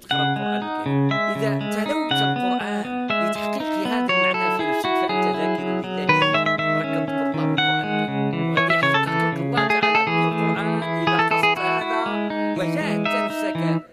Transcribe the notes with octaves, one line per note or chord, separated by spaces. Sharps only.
C#3 F#5
G#3
D#4
C#3
G#3 E5
C#3
G#3
D#4
C#3 F#5
B3
G#3
B3
G#3 E5
G#3
D#4
B3
F#3 C#5
E4 A4
E4 G#4
E4 F#4
F#3 G#4
E4
F#3
F#3
D#3 B4
C#5
G#3 E5
E5
D#3 E5
C#4
C#4
D#3
D#3 F#5
G#3
C#3
E3
E3 C#5
E5
C#3 C#5
A4
E3 A4
C#3
A3 G#4
G#4
A3 G#4
A4
E3 G#4
A3
E3
E4
E3 G#4
A4
E3 A4
G#4
E4 F#4
E4
G#3
D#4
E3
G#3
D#4 E5
D#4
E3